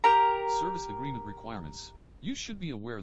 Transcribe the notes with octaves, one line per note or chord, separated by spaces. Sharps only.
G4 A#4 A#5